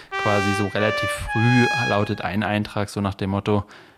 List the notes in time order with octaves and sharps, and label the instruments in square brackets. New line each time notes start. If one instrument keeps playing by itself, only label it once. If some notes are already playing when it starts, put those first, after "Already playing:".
[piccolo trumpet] G4
D5
G#5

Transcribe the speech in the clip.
quasi so relativ früh lautet ein Eintrag so nach dem Motto,